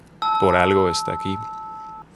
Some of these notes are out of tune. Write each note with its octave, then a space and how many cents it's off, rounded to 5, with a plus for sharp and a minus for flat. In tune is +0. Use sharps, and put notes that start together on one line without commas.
A5 -10 E6 -15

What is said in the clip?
por algo está aquí.